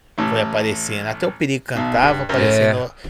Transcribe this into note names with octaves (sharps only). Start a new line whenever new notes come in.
A1 A2
B1 B2
G2
F#2